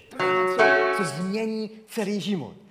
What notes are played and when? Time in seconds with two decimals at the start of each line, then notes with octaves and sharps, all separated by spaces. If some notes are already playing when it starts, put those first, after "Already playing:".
0.19 F#3
0.59 A3 C#4 F#4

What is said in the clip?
To je něco, co změní celý život.